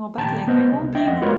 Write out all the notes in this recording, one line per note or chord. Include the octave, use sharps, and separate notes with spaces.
D#2 A#2 G5 A5 A#5
B3 B4 C5 D#5
C2
D4 D#5 E5 G5
F2 D#5 F#5
G#3 F4 F#4 A#4 B4 C#5